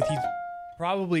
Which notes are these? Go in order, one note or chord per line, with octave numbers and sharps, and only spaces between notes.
D#5
G#5
F#5
F5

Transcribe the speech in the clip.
He's probably